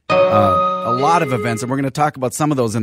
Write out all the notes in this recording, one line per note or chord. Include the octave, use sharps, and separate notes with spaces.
F#3 D#5 D#6
G#4